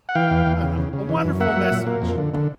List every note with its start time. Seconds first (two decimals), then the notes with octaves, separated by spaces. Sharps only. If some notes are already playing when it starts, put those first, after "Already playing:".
0.09 F#5
0.15 E3 F5 G5
0.31 E2
0.46 E2
0.63 C#3
0.78 C#3
0.93 C#3
1.09 E3
1.24 F#2
1.40 A#3 E5 F#5
1.56 F#3
1.71 A#2
1.87 A#3
2.02 F2
2.18 D3
2.34 D3